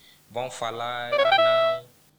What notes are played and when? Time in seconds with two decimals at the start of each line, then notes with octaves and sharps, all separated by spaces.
1.12 D5
1.18 C#5
1.25 E5
1.31 G5
1.38 E5